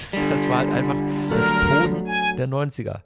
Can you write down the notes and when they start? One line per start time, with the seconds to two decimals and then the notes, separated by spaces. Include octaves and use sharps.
0.13 D3 G3
1.31 F#3 A3 D4 A#4
2.08 G#5